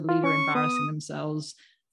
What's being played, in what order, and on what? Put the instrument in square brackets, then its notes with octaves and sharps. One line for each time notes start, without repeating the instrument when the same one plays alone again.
[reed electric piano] F4
[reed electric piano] C#4 [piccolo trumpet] C#6
[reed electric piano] B3 [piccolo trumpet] D#6